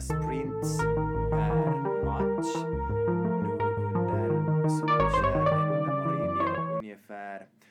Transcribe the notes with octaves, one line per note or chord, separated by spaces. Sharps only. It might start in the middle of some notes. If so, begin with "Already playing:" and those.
Already playing: C2
D#3 A4
A1
A1
D#3
A1 A#4
D#3
A1
D#3
E3
C#3
G3
C#2
G3
E3
E3
C#2
G#2
F3
A3
G#2
G#2 A#4
G#2
F3
G#2
D#3
D#3
D#3
D#3 D5
G#1 C#5
G2 C5
C#5
D#3
D5
D#3
C#3
C#3
E3
F#2
E3 C#5
C5
E3 C#5